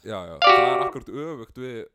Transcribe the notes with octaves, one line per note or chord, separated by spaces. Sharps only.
F#4 G4 D5 F5